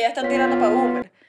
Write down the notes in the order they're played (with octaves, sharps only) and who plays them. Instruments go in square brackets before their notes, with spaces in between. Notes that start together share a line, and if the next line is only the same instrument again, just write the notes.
[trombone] B3 [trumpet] F4 [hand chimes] C#5 B6